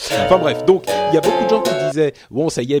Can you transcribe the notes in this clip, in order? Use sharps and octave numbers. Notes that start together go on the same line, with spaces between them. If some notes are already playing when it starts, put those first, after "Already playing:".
B2 D#4 A4 C#5 D5 F5
F#2 C3 G#4 D5 G#5
D2 F3 C4 C#4 A4 G#5
F#4 C5 C#5 E5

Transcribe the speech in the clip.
Ouais. Enfin bref, donc il y a beaucoup de gens qui disaient bon ça y est